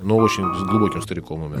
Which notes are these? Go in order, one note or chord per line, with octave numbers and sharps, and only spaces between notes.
A2 C6 D6
E3 C#6 D#6
A2 C#6 D#6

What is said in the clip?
Но очень с глубоким стариком умер.